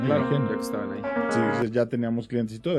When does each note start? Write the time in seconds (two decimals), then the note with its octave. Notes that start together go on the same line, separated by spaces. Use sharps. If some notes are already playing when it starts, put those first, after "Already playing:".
Already playing: C4
0.11 C4
0.16 A#3
1.04 C#4
1.16 A#3
1.29 G#3
1.42 C#3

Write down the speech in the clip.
Claro, ya que estaban ahí. Sí, ya teníamos clientes y todo.